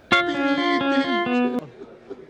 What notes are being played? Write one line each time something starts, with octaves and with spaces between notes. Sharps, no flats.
F4 C#5 F5
C#4
F4
C#4
F4
B3